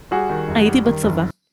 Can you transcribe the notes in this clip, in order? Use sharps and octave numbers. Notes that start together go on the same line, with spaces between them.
G3 F#4 G#4
D#3
F#1
G3
D#3
F#1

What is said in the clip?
הייתי בצבא.